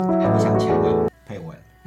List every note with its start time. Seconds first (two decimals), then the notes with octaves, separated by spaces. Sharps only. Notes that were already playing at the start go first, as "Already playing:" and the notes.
Already playing: F#3
0.09 E4
0.24 A1
0.39 A3
0.55 F#4
0.70 E2
0.85 A3